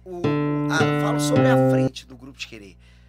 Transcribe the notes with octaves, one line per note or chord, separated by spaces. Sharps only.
D3
D3
C3